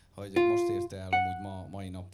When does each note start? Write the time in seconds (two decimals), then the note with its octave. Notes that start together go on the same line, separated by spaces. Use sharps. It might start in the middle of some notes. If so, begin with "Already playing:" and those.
0.36 F4
1.13 F#5